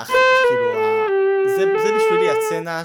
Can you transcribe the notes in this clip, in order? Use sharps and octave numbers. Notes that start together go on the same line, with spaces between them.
C5
B4
A4
G4
A4